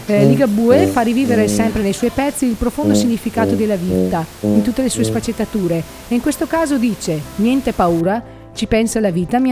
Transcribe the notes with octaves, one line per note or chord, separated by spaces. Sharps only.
C#3
G2
G#2
G#2
G2
F#2
G#2
A2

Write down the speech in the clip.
Eh, Ligabue fa rivivere sempre nei suoi pezzi il profondo significato della vita, in tutte le sue sfaccettature, e in questo caso dice Niente paura, ci pensa la vita, mi